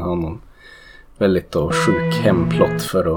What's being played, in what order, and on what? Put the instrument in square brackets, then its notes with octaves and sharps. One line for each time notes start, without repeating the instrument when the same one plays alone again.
[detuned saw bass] E3 [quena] B4
[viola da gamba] A#2
[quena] G#4